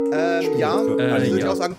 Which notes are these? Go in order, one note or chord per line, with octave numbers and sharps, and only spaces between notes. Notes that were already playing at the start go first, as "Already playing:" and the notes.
Already playing: C#4 A#4
F#4
A4
C#4 A4 B4
C#4
F#4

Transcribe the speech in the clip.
Ähm, Spiele ja, für Äh, also würde ich ja. auch sagen.